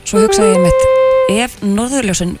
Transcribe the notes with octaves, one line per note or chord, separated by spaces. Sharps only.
A4
G4
A4
C5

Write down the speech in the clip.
svo hugsaði ég einmitt ef norðurljósun